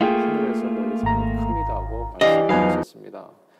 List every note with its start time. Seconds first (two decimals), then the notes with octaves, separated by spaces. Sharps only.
0.01 A3 A#3 F4 G#4 G5
1.03 G#1 A#5
2.21 E3 D4 G4 D5 D#5 F5
2.49 E2 F3 F#3 D#4 B4 F5 G#5